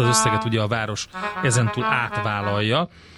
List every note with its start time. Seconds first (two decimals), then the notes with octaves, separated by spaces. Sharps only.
0.02 A3
1.14 F#3
1.22 G#3
1.36 F#3
1.52 F#3
1.66 G#3
1.81 A3
2.11 G#3
2.42 F#3